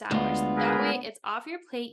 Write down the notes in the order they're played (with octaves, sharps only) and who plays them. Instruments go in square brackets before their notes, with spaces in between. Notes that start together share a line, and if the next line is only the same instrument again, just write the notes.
[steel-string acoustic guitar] D2 [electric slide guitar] G#3 F4 [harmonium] B3
[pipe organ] G#4 A#4 B4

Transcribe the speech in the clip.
hours. That way, it's off your plate.